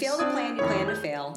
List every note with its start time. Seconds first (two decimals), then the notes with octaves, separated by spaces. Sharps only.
0.19 C4 D4 D5 D#6 G#6
0.59 F2 D#3 E4 C#5
0.86 G#4 G6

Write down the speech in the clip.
fail to plan, you plan to fail.